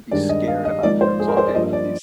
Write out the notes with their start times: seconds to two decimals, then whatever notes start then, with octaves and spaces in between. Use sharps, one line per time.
0.11 G2 D#3 G#3 D4 D5
0.29 D#5
0.48 F5
0.65 D#5
0.83 G#1 G#2 F3 A#3 D#4 D5
1.01 C5
1.20 G#4
1.28 A#4
1.37 C5
1.46 D5
1.54 G2 F3 A#3 D4 D#5
1.73 D5